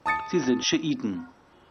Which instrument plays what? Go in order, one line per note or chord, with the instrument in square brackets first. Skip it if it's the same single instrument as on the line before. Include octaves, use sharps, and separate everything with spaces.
[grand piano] A5 D#6 A6 C#7